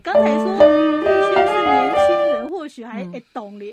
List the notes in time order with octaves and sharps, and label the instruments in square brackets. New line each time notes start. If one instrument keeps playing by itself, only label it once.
[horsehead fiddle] A3 [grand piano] D5
[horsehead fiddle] D#4 [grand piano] D5
[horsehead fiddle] G4 [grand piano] D#5
[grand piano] F5
[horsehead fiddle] G#4
[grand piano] F#5
[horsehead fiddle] D5 [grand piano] G5